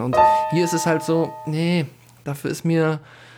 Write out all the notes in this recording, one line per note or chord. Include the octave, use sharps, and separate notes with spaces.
D#5 A5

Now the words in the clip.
Und hier ist es halt so, nee, dafür ist mir,